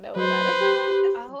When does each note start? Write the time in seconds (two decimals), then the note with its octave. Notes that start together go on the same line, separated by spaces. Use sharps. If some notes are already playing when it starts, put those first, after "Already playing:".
0.16 F#3 B4 C5
0.61 G4